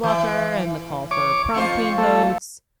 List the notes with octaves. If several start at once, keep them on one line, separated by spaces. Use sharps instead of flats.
E3
C#5 D6
F2 F4 C5 C#6
A3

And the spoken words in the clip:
locker and the call for prom queen votes.